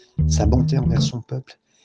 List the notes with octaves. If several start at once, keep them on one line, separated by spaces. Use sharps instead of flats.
D#2 D#3
D2 G#2
D#3
D#1 E3
C#3 E3 G#3 A3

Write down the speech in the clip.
sa bonté envers son peuple.